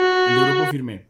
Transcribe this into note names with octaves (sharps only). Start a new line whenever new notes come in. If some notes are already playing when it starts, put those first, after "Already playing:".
Already playing: F#4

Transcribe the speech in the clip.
El de Grupo Firme.